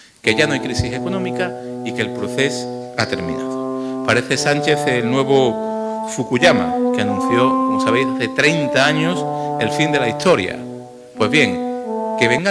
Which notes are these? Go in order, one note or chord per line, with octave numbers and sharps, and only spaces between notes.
A2
B2
B2
B2
C3
D3
A3
B3
B3
C4
D4
C4
D3
B2
B3
A3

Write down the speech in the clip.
que ya no hay crisis económica y que el proceso ha terminado. Parece Sánchez el nuevo Fukuyama, que anunció, como sabéis, hace 30 años el fin de la historia. Pues bien, que venga